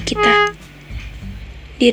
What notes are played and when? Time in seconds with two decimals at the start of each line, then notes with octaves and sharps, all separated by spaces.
0.18 G#4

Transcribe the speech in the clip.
kita. Di